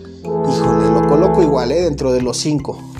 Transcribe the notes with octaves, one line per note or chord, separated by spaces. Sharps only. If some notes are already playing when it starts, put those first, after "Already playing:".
E3 A3 E4 G#4 A4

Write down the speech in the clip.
híjole, lo coloco igual, ¿eh? Dentro de los 5,